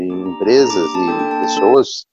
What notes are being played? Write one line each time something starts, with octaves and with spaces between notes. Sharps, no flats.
A#3 D4 G4 D6
A#5
A5
A#3 D4 G4 A#5
D6
D6
A5
A#3 D4 A4 G5
G5
A5
A5
A#3 D4 A4